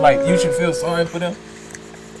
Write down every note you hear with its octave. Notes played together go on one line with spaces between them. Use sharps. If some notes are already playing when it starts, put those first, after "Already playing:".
Already playing: C#4
B4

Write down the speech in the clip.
Like you should feel sorry for them.